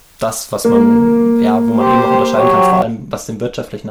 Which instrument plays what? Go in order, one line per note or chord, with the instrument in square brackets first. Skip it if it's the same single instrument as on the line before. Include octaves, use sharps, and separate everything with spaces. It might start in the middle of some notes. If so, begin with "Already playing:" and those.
[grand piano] A#3
[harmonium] G4 C5
F#3 G4 C#5